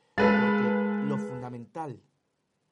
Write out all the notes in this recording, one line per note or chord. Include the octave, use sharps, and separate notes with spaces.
G#3 A#3 G#4 A4 B4 F5 A6